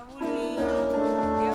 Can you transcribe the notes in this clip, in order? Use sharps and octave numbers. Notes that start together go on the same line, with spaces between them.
A#3 C4 D4 E4
A#3 C#4 D#4
A3 D4
D4